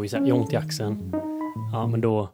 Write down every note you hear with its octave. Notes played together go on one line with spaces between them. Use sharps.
C#4
A4
D#3
G#3
F#2
D#4
B5
A2
A#2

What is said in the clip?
vi så här, jag har ont i axeln. Ja, men då